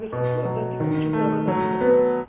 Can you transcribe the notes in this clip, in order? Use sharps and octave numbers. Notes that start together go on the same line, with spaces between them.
B2
F#3
D#3
A3
F#3
B3